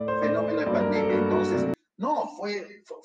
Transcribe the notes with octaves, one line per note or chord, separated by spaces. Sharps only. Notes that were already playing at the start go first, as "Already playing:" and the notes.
Already playing: A2 A3 D5
C5
A2 A3 D5
G2 F#3 A#3 D5
A#4
A4
G2 F#3 A#3 F#4
F#4
C3 F#3 A3 D4